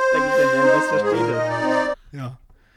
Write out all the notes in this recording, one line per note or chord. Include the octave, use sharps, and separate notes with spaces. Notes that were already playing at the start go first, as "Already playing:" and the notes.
Already playing: C5
C4
C4
D#4
G#2
G#4
A#2 A#4
D#5
D#4
D5
C4
D5